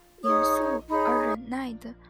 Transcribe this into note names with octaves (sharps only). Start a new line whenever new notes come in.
D#4 G#4 C#5 D#6
D#4 G#4 C#5 B5